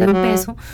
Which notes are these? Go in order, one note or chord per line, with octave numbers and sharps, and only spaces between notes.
A2
G3
F#3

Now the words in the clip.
de un peso,